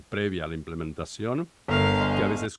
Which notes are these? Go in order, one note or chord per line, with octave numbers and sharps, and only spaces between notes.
G1 A#4 F5
G#3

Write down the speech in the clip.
previa a la implementación, que a veces